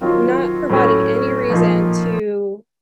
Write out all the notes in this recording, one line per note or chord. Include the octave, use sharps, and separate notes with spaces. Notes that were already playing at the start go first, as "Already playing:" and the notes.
Already playing: D#3 F#3 C4 F4
A2 F#3 A3 C#4
A#2 F3 A#3 D#4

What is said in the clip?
not providing any reason to